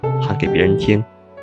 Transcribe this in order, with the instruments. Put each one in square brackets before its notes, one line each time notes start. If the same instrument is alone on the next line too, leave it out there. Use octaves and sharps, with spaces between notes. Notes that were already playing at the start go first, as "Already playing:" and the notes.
[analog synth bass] C3 [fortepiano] A4
[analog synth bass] D3
[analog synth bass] F#3 [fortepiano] G4
[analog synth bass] E3